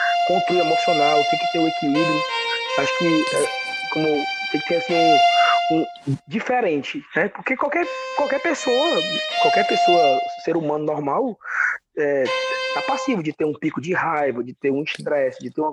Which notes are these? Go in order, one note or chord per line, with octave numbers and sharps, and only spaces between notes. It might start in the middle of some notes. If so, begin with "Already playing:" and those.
Already playing: F5
F5
C5
A#4
C5
G5
G5
F5
C5
D#5
F5
F5
C5